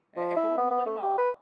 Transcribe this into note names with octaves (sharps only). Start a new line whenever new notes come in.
F3
E4
B3
B3
A3
G4
B4